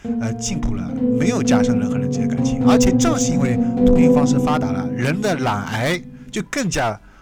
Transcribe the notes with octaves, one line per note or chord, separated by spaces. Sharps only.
A3 A#3
A#2
D3
F#3
C4
A3 B3
A#2 A#3
F#3 B3
F#3
C#3
A#3
B2 C4
B2 B3
A#2 C4
A#3
F#3
A#3
G3 B3
B3
D#3 C4
C#3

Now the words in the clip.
呃进步了，没有加深人和人之间的感情，而且正是因为通讯方式发达了，人的懒癌。就更加